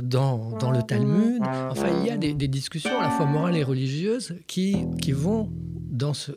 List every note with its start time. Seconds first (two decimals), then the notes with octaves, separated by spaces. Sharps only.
0.52 A3
0.90 G#3
1.41 C3
1.75 C#2
2.07 D3
2.85 A#3 C#4 F#4 A4 D5 F#5 G5
4.74 E1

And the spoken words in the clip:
dans, le Talmud. Enfin, il y a des, discussions à la fois morales et religieuses qui, qui vont dans ce,